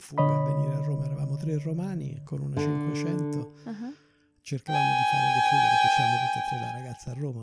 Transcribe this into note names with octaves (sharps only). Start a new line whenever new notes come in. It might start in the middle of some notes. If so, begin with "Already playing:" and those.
D3 C#5 D#5 B5
D3
G5 G#5